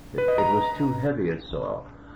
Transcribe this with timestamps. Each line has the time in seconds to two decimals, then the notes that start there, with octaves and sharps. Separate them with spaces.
0.18 B4
0.28 D#5
0.38 A#5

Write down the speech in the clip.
It, it was too heavy a soil.